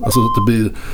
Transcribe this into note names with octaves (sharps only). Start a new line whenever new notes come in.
F5
C5
C6